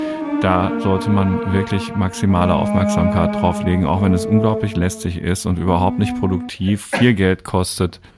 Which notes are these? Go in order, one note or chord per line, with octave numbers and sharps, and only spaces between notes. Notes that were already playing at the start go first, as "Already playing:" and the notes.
Already playing: D#4
D4
A#3
G#3
A3
B3